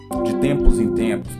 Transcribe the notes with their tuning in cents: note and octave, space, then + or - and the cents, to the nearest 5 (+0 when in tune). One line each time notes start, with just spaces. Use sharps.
G3 +0 C4 -35 F4 +0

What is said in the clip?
de tempos em tempos,